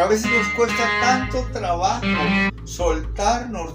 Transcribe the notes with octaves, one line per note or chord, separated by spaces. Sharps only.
G#3
G#3
G3
F3
G3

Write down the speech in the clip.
a veces nos cuesta tanto trabajo soltarnos